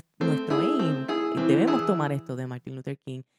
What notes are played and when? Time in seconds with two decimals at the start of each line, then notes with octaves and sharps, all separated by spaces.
0.21 A3 C4
0.50 E4 G#4
0.79 C4
1.08 E4 G#4
1.37 E3 C4
1.67 E4 G#4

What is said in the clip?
nuestro aim, debemos tomar esto de Martin Luther King,